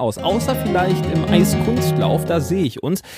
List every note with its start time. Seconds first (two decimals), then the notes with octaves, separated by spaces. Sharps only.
0.19 C4
0.28 D#2 A#3 C#4
0.41 A#3 C#4
0.53 D#3 C4 D#4
0.66 C#4 F4
0.78 D#3 C4 D#4
0.90 F#3 A#3
1.03 D#2 F#3
1.15 F#3 A#3
1.27 D#2 G#3 C4
1.40 A#3 C#4
1.52 D#3 F#3 A#3
1.65 F#3
1.76 D#3 F#3 A#3
2.02 D#2
2.26 F2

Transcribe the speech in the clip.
aus. Außer vielleicht im Eiskunstlauf, da sehe ich uns.